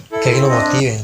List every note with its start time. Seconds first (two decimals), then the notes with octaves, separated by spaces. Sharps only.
0.12 E4 A4
0.31 C4
0.50 D4 D#5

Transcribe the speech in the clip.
que alguien lo motive.